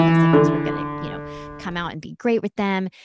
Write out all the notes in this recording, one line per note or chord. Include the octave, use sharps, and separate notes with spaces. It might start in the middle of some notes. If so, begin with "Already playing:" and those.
Already playing: E3
D3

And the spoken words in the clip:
it looks like things were going to, you know, come out and be great with them.